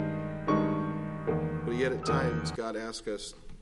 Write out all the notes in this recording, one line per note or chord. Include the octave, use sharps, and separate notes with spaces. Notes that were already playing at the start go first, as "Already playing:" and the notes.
Already playing: G2 D#3 G#3 D#4
G2 D#3 G#3 D#4 C#6
E2 D#3 A#3
E6
E2 D#3 A#3 D#6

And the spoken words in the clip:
But yet, at times, God asks us